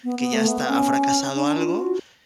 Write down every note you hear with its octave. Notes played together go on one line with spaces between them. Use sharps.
B3
B3
A3
B3
C#4
D4
F4
F#4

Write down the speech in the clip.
que ya está, ha fracasado algo